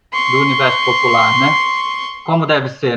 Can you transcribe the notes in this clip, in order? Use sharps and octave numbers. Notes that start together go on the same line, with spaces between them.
C6 C#6